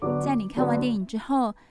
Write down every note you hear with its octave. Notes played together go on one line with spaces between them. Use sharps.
D3 F#3 B3 D6
D3 F#3 B3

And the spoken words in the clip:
在你看完电影之后，